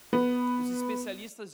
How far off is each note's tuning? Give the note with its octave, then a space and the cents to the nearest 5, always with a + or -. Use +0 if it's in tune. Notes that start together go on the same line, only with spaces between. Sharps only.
B3 +0